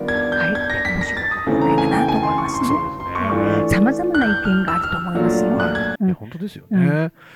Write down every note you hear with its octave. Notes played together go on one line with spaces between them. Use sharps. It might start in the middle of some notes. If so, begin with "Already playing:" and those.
Already playing: D#3 G3 B3 D4 F4
G#6
G6
G#6
A#6
B6
A#6
A6
D#6
C#3 E3 A3 C4 D#4
A#5
G#5
G5
G#5
C6
C#6
C6
C6
C6
C#6
E3 A3 D4 F4 C#6
F#6
G6
F6
E6
F6
A#2 F#3 A3 D4 F4
F#6
G#6